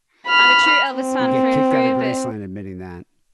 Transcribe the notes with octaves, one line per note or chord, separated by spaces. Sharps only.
B5 F6
C4